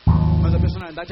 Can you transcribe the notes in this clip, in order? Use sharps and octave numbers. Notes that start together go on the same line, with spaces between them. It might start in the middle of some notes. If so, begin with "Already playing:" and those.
G#1 D#2 F3 F#3